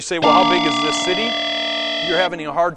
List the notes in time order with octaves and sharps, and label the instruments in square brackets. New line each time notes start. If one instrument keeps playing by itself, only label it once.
[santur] A#3 D4 [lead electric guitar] E5 F5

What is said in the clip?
say, well, how big is this city? You're having a hard